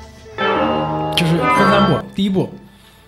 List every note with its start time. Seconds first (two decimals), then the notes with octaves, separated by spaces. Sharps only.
0.38 G#2 G3 A4
0.55 D#2
1.38 B3 D4
1.55 C#2 A3 G6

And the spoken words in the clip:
就是分三步，第一步，